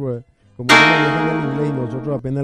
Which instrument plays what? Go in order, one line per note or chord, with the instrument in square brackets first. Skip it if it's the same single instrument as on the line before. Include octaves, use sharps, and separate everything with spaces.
[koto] A3 A#3 D#4 F#4 G#4 A#4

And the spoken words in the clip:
porque como ellos manejan el inglés y nosotros apenas